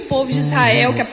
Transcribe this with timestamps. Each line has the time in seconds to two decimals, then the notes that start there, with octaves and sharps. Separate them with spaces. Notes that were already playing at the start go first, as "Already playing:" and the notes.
0.32 D3
0.63 A#2
0.74 C#3
0.88 A#2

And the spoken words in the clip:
povo de Israel, que a